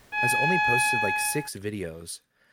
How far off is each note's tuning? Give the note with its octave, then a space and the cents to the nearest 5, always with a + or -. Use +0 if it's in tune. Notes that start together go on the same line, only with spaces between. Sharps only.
G#5 +30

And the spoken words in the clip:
has only posted like six videos.